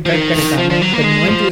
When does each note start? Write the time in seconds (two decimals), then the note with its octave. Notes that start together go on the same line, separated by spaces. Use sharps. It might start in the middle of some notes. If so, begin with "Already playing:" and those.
0.06 F3
0.13 D#3
0.58 F3
0.71 F3
0.82 F#3
0.93 A#3
1.04 G#3
1.28 F3